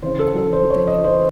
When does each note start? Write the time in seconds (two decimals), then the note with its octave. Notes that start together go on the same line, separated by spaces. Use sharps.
0.02 C#3 E3 C5
0.19 A4
0.37 A4
0.53 C5
0.70 C#5
0.87 D#5
1.04 C5